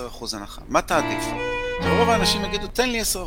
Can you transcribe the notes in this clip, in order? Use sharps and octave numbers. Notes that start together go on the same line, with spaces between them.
A#2 D4 E4
B4
F2 C#4 A#4
G#3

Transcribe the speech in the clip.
10% הנחה. מה תעדיף? עכשיו רוב האנשים יגידו, תן לי 10%